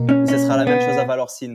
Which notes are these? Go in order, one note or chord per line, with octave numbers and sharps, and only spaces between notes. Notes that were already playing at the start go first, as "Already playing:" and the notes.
Already playing: B2 A#3
C#4
C#4
B3